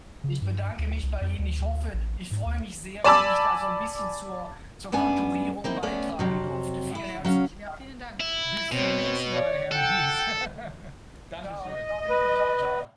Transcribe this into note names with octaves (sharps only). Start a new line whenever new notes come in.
C#3
G2
D2
C2
F2
D2
D2
A1
G#2
D2
D5 G#5 A5 B5 D6 E6
F#2 G3 B3 D4 G#5
A#3 C4 D#4 E4
A3 B3 C#4 D5
F2 C3 F#3
E4
F#3 C#4 F5
E4
B2 C4 C#5
C#5 D5
A4 F#5 G5
D#5
B4